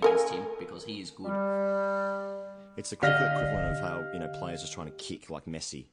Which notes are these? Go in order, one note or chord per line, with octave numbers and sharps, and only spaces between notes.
A4 A#4 G#5
G3
D3 G4 D5 D#5 F5 F6 A#6